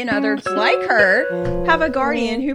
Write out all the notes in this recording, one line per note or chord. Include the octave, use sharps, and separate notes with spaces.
C#4
F#4 C#5 E6
B4 C#5 F#6
F3
A#3